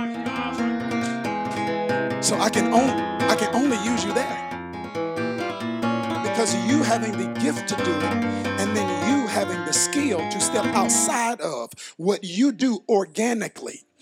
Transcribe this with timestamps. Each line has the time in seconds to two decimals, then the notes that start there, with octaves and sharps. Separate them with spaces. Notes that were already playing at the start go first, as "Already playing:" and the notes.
Already playing: A#3
0.14 E2
0.26 C4
0.36 E2
0.58 E2 A#3
0.80 C3
0.91 A#3
1.01 C3
1.24 E2 G#3
1.45 C3
1.56 G#3
1.67 E3
1.89 C3
2.10 C3
2.33 E2
2.54 E3 A#3
2.76 F2
2.87 G#3
2.98 F2
3.20 E3 C4
3.36 C#4
3.42 F2
3.53 C4
3.64 F2
3.69 C#4
3.86 F2 C#4
3.97 E4
4.08 F2 C#4
4.29 F2
4.51 F2
4.73 G#3
4.84 C#4
4.95 E3
5.16 A#2 G4
5.38 G3 F4
5.50 E4
5.60 A#2
5.82 A#2 C#4
6.03 A#2
6.10 E4
6.15 C#4
6.26 G3
6.48 A#2
6.69 A#2
6.91 A#2
7.13 A#2
7.35 A#2
7.56 G3
7.71 C#4
7.78 G2 C4
8.00 G2 G#3
8.11 A#3
8.22 G2
8.44 G2 C4
8.66 G2
8.77 C#4
8.88 G2
9.02 F4
9.09 G#3 G4
9.31 G2
9.42 F4
9.53 F3
9.75 F3
9.97 G2
10.19 G#3
10.40 E2 E4
10.55 C#4
10.63 E2 C4
10.73 A#3
10.84 G#3
10.94 E4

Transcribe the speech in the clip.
So I can, on, I can only use you there because you having the gift to do it and then you having the skill to step outside of what you do organically